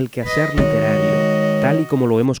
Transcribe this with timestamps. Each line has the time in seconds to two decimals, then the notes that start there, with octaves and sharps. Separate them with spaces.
0.23 B4 D#5
0.58 D#3 G#3 F#4 C#5 D#5